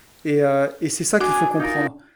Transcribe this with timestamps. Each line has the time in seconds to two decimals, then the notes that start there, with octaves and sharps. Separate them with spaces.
1.20 D4 F#4 G#4 D6
1.60 D#4 F4 A#4